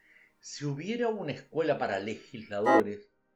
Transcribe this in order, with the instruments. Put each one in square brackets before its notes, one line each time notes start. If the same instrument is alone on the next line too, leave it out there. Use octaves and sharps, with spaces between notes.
[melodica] C#4 D#5 B5 [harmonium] E4 C5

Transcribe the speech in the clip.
Si hubiera una escuela para legisladores,